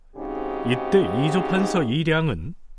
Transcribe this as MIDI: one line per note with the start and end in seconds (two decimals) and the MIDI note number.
0.16 1.99 44
0.16 1.99 49
0.16 1.99 60
0.16 1.99 63
0.16 1.99 66
0.16 1.99 67